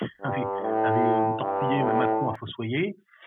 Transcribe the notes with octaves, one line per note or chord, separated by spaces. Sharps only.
G2
A2
G2
A2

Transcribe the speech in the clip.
avait, avait euh, torpillé Macron à fossoyer.